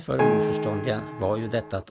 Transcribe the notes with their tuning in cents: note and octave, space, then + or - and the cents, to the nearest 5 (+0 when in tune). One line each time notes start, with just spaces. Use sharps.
D#3 +5 G#3 +40 G#5 +0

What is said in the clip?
för de oförståndiga var ju detta att